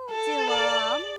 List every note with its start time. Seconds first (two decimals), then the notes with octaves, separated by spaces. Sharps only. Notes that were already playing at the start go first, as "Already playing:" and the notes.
0.10 A4
0.50 D5